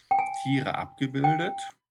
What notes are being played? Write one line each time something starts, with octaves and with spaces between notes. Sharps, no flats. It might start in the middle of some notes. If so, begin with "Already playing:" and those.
G5
G#5
G5